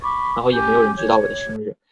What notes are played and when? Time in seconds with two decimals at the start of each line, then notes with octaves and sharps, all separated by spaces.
0.03 B5 C#6 D6
0.52 C#4 G4 G#5 G6
0.95 C#5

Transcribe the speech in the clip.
然后也没有人知道我的生日，